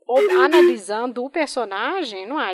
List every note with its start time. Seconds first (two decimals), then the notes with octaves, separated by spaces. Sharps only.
0.17 G#4
0.29 F#4
0.52 F4